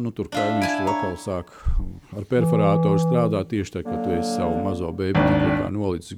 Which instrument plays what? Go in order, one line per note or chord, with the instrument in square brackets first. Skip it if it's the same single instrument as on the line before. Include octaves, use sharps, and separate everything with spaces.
[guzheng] D4 F4 E5
[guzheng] E4 G#5 A5 [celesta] D7
[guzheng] C#5 [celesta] A#5
[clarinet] E3
[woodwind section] D3 F#3 A#3
[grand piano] G#1 D#2 [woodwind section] D4